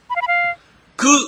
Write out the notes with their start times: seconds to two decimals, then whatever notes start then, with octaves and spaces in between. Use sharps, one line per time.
0.10 B5
0.16 F5
0.22 B5
0.28 F5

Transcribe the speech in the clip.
그